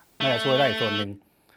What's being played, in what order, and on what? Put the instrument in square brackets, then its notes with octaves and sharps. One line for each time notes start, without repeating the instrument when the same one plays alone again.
[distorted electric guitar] A3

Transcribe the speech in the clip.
น่าจะช่วยได้อีกส่วนหนึ่ง